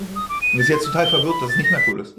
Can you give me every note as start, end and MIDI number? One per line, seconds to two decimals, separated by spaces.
0.16 0.27 87
0.29 0.41 86
0.42 0.58 99
0.59 0.69 93
0.73 0.80 84
0.84 0.97 88
1.03 1.22 103
1.29 1.47 83
1.49 1.61 93
1.64 1.76 94
1.77 1.90 95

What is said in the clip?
Mhm. Und ist jetzt total verwirrt, dass es nicht mehr cool ist.